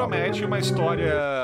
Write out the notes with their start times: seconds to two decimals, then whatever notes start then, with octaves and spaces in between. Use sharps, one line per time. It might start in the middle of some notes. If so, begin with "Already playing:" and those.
Already playing: A2
0.09 D3 G4
0.21 G#4
0.27 G#3
0.32 F#4
0.44 C3 F#4
0.62 G3 F#4
0.78 C#3 G4
0.96 E2 G#4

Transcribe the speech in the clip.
promete uma história